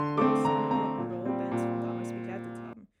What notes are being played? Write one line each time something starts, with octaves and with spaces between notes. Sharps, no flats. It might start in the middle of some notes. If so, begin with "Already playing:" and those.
Already playing: D3 C6
A3 C4 D6
D3 A#5
A3 C4 A#5
A#2
G3 C4
A#2